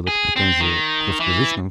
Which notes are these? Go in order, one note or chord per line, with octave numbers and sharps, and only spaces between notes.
G#4
C4
D#3
E3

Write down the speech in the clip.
вот претензии к русскоязычным